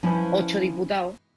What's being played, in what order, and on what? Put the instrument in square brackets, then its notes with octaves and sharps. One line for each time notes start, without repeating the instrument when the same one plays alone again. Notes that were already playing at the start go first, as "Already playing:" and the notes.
[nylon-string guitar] F3 C#4 E4 B4 C5 E5